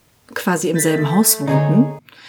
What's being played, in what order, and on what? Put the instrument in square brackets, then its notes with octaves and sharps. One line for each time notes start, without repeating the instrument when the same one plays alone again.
[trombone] A3 [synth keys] G6 A6 B6
[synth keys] D3 [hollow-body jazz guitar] D#4 G#4 C#5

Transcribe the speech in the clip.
quasi im selben Haus wohnten,